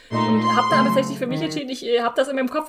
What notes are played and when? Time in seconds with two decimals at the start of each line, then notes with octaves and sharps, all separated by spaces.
0.11 A#2 A3 D#4 C6
0.41 C6
0.70 C#3 F#3 A3
1.29 D#3